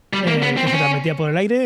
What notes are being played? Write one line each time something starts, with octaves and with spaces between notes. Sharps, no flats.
G3
A#3
B3
C4
C4
C#4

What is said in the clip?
eh, que se transmitía por el aire.